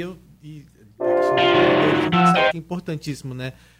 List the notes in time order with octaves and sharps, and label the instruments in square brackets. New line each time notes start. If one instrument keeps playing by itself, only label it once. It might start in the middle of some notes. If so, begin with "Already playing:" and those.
[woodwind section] C3 D4 F4
[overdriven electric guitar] F3
D#3 F#3
[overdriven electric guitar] F3 [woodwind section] F#5 E6
[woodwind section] E2 C5 [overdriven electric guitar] D#5 G5